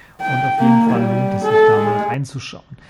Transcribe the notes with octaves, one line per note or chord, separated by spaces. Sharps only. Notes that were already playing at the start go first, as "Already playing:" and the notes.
G5
A#3
G3
A4
G#3